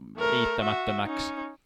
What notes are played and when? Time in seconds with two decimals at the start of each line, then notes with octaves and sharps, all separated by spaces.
0.18 A3 A#4
0.61 F#4 E5
1.03 C#4 D#4